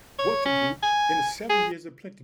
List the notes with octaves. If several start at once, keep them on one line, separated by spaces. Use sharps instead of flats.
C#5
C#4
G#5
G#4